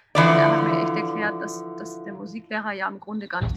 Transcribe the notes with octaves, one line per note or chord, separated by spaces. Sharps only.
D3 E3 F3 D5